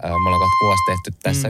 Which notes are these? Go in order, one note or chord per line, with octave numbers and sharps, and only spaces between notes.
C6